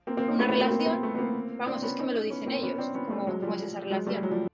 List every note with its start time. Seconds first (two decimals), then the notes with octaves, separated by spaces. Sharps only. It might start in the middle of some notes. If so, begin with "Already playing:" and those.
0.07 A#3 C4
0.17 A#3 C4
0.28 C#4 D#4
0.39 A3 B3
0.50 A3 B3
0.60 A#3 C4
0.71 A#3 C4
0.79 B3
0.86 A#3 C4
1.03 A3 B3
1.15 B3
1.19 A#3 C4
1.66 C4 D4
1.82 B3 C#4
1.99 C#4 D#4
2.15 C#4 D#4
2.30 B3 C#4
2.46 A#3 C4
2.63 B3 C#4
2.78 C4 D4
2.94 B3 C#4
3.10 G3 A3
3.27 F#3 G#3
3.42 F3 G3
3.91 F#3 G#3
4.07 G3 A3
4.23 F#3 G#3
4.31 F3 G3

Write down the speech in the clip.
una relación, vamos, es que me lo dicen ellos, cómo, cómo es esa relación,